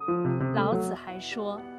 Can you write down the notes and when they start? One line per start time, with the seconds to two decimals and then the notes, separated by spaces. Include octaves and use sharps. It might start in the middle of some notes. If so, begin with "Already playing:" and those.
Already playing: D#6
0.08 F3
0.25 C3
0.40 C3
0.57 A3
0.72 F#3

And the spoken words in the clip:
老子还说